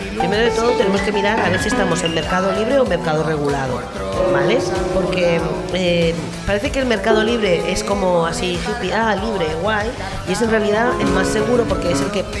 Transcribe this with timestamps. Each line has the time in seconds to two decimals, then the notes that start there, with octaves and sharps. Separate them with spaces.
0.20 G5
0.45 A4
0.69 A4
0.81 G3
0.99 B6
1.14 A5
1.37 G#2
1.54 G#6
1.71 B3
2.06 F7
2.30 E6
2.49 E5
4.14 F#2 A2 D#3 F3 F#3 F4
7.10 F4 G#4
10.48 A3
10.61 D#5
10.73 G#3
10.86 F4
11.02 C#3
11.14 B4
11.27 A3
11.40 C#5
11.56 G2
11.74 A4
11.92 C#3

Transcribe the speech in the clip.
primero de todo tenemos que mirar a ver si estamos en mercado libre o mercado regulado, ¿vale? Porque eh, parece que el mercado libre es como así, hippie, ah, libre, guay, y es en realidad el más seguro porque es el que